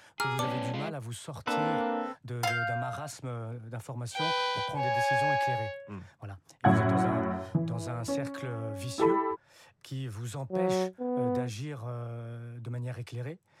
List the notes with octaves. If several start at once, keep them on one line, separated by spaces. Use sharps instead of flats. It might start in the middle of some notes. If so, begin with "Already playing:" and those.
G#4 A#5 D6 E6 F6
B3 C#4 D5 A5 D6
G#3 F4
A#3 C4 D4 A4 B4
F5 G6
B4 G5
C#5 G#5
F#2 A2 F#5 G#6
E3
C#4
E4 G4 A4 B5
F#3
B3